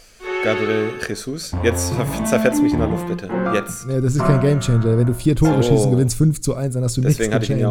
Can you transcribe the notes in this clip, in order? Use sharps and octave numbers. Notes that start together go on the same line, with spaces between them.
F#4 G#4 A4 C#5
F2
C#3
A1
A3
D4
D#2
F3
A#2 F#3 A#3 C4
F5 D6 D#6
D#2 C3 F#3 E5 C6 D6
C5 F5 G#5 A5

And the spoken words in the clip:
Gabriel Jesus. Jetzt zerfetzt mich in der Luft, bitte. Jetzt. Nee, das ist kein Gamechanger. Wenn du vier Tore so. schießt und gewinnst 5 zu 1, dann hast du Deswegen nichts hatte ich ihn ja